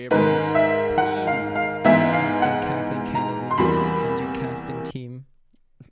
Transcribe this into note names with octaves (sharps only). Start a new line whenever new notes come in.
G#2 D#3 G#3 B4
E5
F#5
F5
F5
G#2 E3 G#3 B3 E5
F5
F#5
A#5
C6
E2 C3 E3 G3 A#3 B5